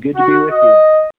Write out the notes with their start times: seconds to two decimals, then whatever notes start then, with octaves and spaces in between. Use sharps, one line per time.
0.15 F#4
0.49 D#5